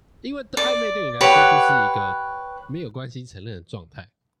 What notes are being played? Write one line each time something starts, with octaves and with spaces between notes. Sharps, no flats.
D5
G4 B4 C#5 F#5